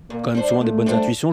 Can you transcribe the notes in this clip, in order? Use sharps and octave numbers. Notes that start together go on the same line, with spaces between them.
A#2 A#3
G3 D4 A4 C5
A#2 A3
G3 D4 A4 C5